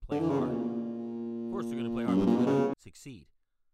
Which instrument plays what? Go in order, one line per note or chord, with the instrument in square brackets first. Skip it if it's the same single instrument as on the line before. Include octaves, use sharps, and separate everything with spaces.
[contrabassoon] D3
E3
C#3
B2
A#2
F#2
G2
A#2
B2
C#3